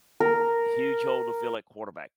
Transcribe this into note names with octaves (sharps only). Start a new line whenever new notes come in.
A#4